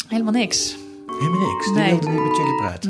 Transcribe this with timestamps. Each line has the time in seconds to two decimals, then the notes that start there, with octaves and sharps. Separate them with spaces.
0.11 D4 F#4 A4
0.60 D4 G4
1.08 A#3 C#4 F#4 A4 C#6
1.21 C#6
1.33 C6
1.45 A#5
1.57 D4 F4 A4
2.07 B3 D#4 F#4 A4 A5
2.18 B5
2.31 B5
2.44 A#5